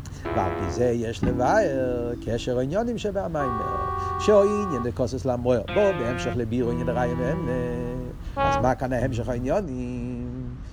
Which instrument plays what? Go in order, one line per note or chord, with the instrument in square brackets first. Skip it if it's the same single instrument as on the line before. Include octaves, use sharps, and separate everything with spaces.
[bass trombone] E2 [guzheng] G#2 [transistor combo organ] E4 [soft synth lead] F4
[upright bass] C#4 E4
[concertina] F#4 G4
[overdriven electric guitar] F3
[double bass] E3
[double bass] D#2 A2 [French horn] C#4
[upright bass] A2 C3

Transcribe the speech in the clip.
ועל פי זה יש לבאר קשר עניונים שבמיימר, שאו עניין דקוסס למוער. בוא, בהמשך לבירו עניין דראי מאמנה, אז מה כאן ההמשך העניונים?